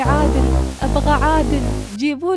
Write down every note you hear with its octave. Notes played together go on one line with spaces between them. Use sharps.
C2
G#1